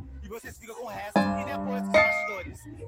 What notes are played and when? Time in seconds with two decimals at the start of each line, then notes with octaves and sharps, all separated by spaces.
1.16 G2 C5 D5 G#5
1.94 D#5 F5 A5 D#6 C7 C#7